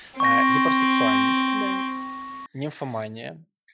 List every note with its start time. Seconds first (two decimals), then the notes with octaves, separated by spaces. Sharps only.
0.20 C4 C#6 A#6